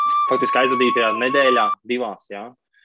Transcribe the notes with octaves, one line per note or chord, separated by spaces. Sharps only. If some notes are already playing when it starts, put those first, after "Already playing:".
Already playing: D6
C#6
C6
C#6
D6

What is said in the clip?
faktiski aizvadītajā nedēļā, divās, jā,